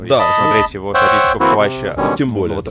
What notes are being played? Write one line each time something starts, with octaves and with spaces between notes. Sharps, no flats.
D#5 A5 B5
C5 C#5 E5 F#5 G5
E3 A#3 C4 E4 F#4
C3
B2 D3 D#3 G3 C#4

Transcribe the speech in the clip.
Да, Если посмотреть ну, его статистику в клатче, вот, тем более, ну, вот да.